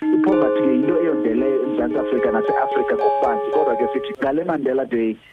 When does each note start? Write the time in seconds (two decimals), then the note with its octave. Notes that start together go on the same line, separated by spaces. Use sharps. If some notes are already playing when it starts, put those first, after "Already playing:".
0.02 D#4
0.28 G#4 C5
0.56 D#4
0.83 G#4 C5
1.10 D#4
1.37 G#4 C5
1.64 D#4
1.91 G#4 C5
2.18 G#4
2.44 C#5 G#5
2.72 G#4
2.99 C#5 G#5
3.26 G#4
3.53 C#5 G#5
3.80 G#4